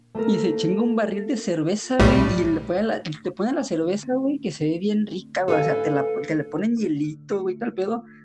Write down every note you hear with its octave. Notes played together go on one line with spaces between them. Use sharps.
A3 A#3 A4 A#4
B1 A2 G3
A4 B4 C#5 F5 G#5